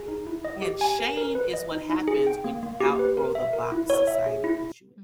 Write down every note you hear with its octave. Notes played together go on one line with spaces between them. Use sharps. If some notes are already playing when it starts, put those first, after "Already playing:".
Already playing: G#4
D#4
E4
D#5
G4
G#5
A#4
A#4
B4
D#5
D#4
D#4
G#4
G5
A#3
A#3
G4
B4
A#4
E5
A#4
E4
C#5
E5
G#4
E4